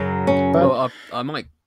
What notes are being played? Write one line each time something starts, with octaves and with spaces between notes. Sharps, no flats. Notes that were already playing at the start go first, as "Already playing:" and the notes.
Already playing: F#2 C#3 F#3
C#4